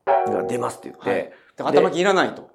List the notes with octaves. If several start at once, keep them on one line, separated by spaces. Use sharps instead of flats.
F#4 A#4 C#5 E5 F#5 G5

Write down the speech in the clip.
が出ますって言って、頭金いらないと。